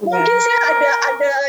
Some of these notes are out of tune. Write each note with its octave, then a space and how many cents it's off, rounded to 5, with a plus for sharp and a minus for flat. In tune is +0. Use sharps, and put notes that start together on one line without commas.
A#4 +15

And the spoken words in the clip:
mungkin saya ada ada